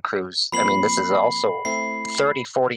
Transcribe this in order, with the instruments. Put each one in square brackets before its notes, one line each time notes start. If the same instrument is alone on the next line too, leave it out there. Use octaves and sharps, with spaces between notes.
[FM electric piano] F3 A#3 C4 [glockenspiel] B5 C7 F#7
[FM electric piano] A3 C4 E4 [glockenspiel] C7